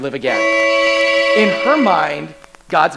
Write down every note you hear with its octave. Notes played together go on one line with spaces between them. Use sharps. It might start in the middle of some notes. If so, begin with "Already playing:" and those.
E4 C#5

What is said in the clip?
live again. In her mind, God's